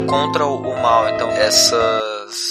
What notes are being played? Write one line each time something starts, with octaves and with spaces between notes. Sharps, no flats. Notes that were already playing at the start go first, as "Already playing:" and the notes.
Already playing: A2 E3 C4 F#4 A4
C6
A5
D#5
E5
D#5
E5
D#5
E5
D#5
E5
D#5
E5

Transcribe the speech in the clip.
contra o, o mal. Então, essas